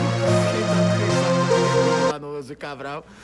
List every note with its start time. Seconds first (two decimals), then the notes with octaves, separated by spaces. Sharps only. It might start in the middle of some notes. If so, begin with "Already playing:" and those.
Already playing: A#2 F3 C#5
0.27 A2 F3 D#5
0.68 D#5
1.09 C3 F3 C5
1.50 A#4